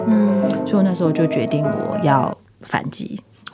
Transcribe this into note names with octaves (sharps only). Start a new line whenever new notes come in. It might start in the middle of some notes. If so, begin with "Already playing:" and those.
Already playing: A2 F#3 A3
C5
C5
C3 D#3 A3 E5
C3 D#3 A3 D#5
D#5
E5
D#5
E5
A2 G#3
D#5
E5